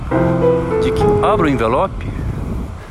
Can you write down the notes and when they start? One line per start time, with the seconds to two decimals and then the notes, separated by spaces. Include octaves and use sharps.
0.11 C2 C3 F3 C5
0.41 B4
0.71 A4
1.00 G#4